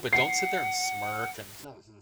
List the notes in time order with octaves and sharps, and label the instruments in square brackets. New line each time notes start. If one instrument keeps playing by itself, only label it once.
[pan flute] F#5 [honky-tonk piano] C7